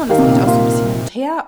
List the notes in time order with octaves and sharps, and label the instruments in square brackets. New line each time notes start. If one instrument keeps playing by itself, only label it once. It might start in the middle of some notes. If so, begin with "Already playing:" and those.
[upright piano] D#3 [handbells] G4 A#4 F5
[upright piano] C3
A#2
C3
[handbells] A#3 F4 A#4 F5